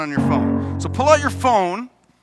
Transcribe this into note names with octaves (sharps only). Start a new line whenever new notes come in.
F#2 C#3 A#3 C#4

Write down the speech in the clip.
on your phone. So pull out your phone,